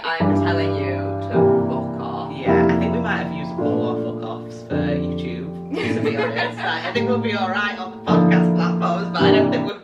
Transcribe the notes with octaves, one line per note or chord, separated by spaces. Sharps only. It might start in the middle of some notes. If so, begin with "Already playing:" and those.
G2 E3 G3 D4 G4
C3 E3 G3 A#3
F2 C3 G3 A#3 E4
A#2 A3 D4 F4
F2 D3 G3 C4 G4
A#2 A3 E4
A2 G3 A#3
D3 F3 A#3 E4
C3 E3 G3 A#3 D4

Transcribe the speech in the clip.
I'm telling you to fuck off. Yeah, I think we might have used up all our fuck offs for YouTube, to be honest. Like, I think we'll be alright on the podcast platforms, but I don't think we've